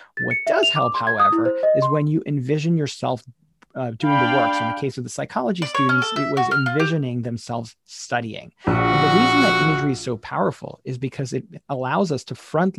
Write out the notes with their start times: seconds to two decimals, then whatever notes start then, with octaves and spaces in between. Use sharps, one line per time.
0.17 A6
0.31 C#7
0.47 E5
0.63 F7
0.76 D6
0.94 C6
1.07 G#6
1.20 D#6
1.32 E4
1.45 C5
1.63 D#5
1.82 C6
4.05 D4 F5 G5 B5
5.62 D5
5.75 C#5
5.89 C#4
6.02 A4
6.16 E5
6.37 F#4
6.51 F6
6.66 F4
6.80 G4
8.67 A#1 F#4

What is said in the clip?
What does help, however, is when you envision yourself uh, doing the work. So, in the case of the psychology students, it was envisioning themselves studying. And the reason that imagery is so powerful is because it allows us to front